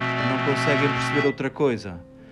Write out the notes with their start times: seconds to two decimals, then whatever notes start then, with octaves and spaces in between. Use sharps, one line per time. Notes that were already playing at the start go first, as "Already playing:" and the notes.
Already playing: B2 A3 C4
0.17 D5
0.65 E5
1.13 E5